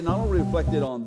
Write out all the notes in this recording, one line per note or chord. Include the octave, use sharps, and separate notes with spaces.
B2 G3
C#2
B2 G3
C#2
B2 G3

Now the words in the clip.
not only reflected on